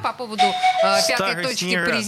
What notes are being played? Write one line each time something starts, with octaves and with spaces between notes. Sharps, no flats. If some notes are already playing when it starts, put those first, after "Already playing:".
F#5
F#5
E5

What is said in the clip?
по поводу э, пятой точки не радость.